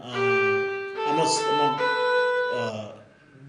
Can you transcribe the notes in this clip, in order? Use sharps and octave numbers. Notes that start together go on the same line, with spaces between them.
G4
A4
A4
B4